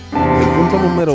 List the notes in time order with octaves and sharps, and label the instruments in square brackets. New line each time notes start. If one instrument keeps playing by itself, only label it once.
[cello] E2 C3 [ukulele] D4 A5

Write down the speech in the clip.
El punto número